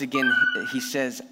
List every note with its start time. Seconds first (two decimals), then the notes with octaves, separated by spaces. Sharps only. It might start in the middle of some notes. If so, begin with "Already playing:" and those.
0.15 D6
0.22 G6
0.30 F#6